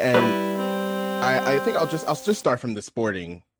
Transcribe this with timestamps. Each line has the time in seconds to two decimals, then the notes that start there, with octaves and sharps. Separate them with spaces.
0.14 G3 E4 B4
0.57 C4